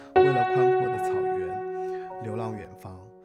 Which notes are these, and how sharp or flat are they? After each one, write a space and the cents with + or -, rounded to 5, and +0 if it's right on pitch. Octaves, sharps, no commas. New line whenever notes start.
F#4 +5